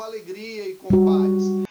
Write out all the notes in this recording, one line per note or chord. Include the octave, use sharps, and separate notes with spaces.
G3 F#4